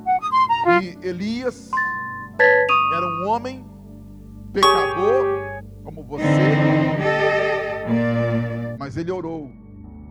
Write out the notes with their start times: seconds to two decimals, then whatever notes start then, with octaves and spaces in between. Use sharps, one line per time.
0.06 F#5
0.19 D#6
0.31 C6
0.48 A#5
0.66 F4
1.73 C6 A6
2.39 B4 C#5 A5 G#6 A6 B6
2.69 C#6 D#6 D#7 F7
4.63 G4 G#4 C#5 C#6
6.19 D3 E3 C4 D#4
6.98 G4 A4 D#5
7.85 A#2 D5